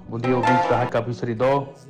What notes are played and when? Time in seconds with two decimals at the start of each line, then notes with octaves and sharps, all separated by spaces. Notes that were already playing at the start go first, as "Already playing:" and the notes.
0.24 C4
0.43 F3 F5 A5
0.63 E3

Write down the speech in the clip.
Bom dia, ouvintes da Rádio Capim Seridó.